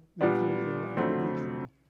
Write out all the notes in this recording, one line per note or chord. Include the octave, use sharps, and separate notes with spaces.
A#2 G3 B3 D4
F2 D3 F#3 A3 C4